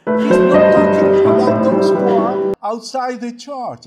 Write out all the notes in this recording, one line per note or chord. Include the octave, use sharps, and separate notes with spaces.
A3 B4
F#3 C5
G2 D#5
G2
G3
A2
A2 C5
G3
G3 B4
G3